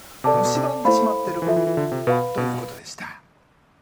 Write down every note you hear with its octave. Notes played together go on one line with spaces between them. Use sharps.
C3 A4 D5 A5 D6
B2
B2
C3
A3 E4 A4 C5 F5 B5
E3
F3 F4 A4 E5
E3
E3
D3
C3
B2 B4 F5 B5
B2